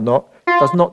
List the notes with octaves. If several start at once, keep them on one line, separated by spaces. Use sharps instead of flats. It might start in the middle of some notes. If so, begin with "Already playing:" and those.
F4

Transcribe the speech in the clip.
not does not